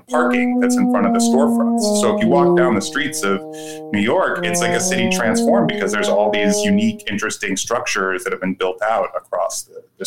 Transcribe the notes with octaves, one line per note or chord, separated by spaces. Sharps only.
B3
B3
A#3
G#3
F3
D#3
F3
F#3
A#3
G#3